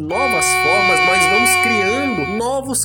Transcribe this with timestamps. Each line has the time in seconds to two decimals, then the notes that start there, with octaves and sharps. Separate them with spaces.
0.12 F#4 D7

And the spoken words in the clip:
novas formas, nós vamos criando novos